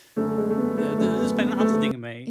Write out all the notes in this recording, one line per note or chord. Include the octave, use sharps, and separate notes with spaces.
F#2 D3 A3
G#3
A3
B3
A3
F#2 D3 A3
B3
B3
A3